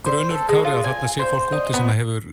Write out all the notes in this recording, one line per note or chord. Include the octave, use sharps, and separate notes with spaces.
C5
A4
G#3
F4
G#5
C5
D#5
B3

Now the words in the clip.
grunur, Kári, að þarna sé fólk úti sem hefur